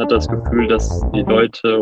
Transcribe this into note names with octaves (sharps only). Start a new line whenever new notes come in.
D4
D#2
A#2
C#2
A4
A1
F2
B1
C3
G3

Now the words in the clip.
hat das Gefühl, dass die Leute